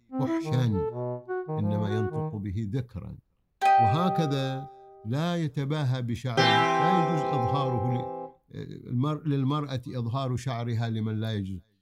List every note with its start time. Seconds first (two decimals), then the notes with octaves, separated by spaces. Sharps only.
0.12 C4
0.27 E4
0.43 D#3
0.70 A4
0.90 B2
1.28 F#4
1.48 D#3
1.62 F3
1.88 F#4
2.11 D#3
3.61 G4 D#5
6.37 E3 C4 G4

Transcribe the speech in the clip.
فحشا إنما ينطق به ذكرا. وهكذا لا يتباهى بشعره لا يجوز إظهاره للمرأة إظهار شعرها لمن لا يجوز